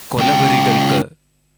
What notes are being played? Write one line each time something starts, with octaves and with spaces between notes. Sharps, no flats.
C#2 G5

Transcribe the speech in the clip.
കൊലവെറികൾക്ക്